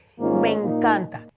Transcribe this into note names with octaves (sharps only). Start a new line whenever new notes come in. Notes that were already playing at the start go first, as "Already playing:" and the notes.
G#2 D#3 A#3 C#4 F4
A#2 A#3 D#4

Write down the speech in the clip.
Me encanta.